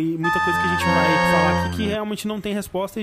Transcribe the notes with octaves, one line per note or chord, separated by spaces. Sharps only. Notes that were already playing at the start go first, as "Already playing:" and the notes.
F2 A5 D#6 G6
F3 C#5 A#5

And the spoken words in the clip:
E muita coisa que a gente vai falar aqui que realmente não tem resposta e